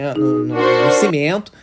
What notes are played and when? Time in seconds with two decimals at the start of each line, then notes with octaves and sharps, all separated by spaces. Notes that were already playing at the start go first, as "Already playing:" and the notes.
0.16 D#4 G#4
0.53 D4 F#4 A#4 C5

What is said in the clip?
no, no, cimento.